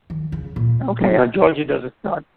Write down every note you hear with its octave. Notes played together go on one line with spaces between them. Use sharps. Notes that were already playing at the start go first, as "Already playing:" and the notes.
D#3
C#3
A#2